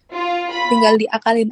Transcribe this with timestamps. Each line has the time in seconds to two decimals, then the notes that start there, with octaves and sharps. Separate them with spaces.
0.14 F4
0.51 B5